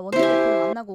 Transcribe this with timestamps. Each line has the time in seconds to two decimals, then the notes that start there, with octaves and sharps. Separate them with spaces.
0.12 C5
0.16 E4
0.19 G4
0.23 G#5